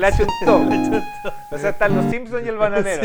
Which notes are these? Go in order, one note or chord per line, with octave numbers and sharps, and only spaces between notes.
G#5
A#5
A#2 F3 C4 D#4 G#5
G#5
G#5
D3 G3 A#3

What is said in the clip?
La chuntó. La chotó. O sea, están los Simpsons y el bananero.